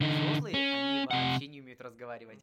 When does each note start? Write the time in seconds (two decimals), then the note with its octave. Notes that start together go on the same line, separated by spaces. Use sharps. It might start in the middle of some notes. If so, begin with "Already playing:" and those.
0.01 D3 D#4
0.54 C#4
1.11 C3 F#5